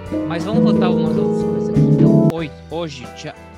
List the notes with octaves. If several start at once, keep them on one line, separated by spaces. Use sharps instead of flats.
D#4 F4 C5 D#5
E3 F#3 G#3 A3 B4
G4 A#4
G#4
D3 D#3 G#3 A3 C4 D4
D#3 F#3 A3 C4 E4 A4